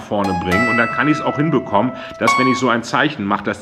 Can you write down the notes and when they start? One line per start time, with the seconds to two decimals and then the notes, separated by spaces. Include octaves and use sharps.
0.24 G#5
0.52 E5
2.27 C#6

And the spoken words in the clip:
vorne bringen. Und dann kann ich es auch hinbekommen, dass wenn ich so ein Zeichen mache, dass